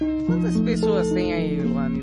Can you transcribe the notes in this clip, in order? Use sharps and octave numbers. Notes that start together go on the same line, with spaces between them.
D#4
F3
A3
A4
D#4
F3
A#3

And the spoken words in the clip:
quantas pessoas tem aí, Luane?